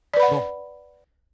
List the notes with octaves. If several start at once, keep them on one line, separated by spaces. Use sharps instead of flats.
B4 D5 F#5 B5